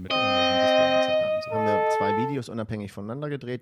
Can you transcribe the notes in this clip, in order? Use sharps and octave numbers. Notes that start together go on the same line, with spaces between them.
C4 D#5
A4